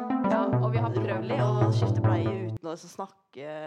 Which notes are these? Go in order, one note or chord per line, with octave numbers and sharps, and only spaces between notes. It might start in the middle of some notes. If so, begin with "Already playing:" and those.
Already playing: A3 B3
C4
G3
A3
B2
A2
A2
A2
A2
B2
A2
G2
A2
A2